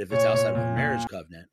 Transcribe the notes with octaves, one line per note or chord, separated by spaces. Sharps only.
A#2 C#5
A#2
A#2
A#2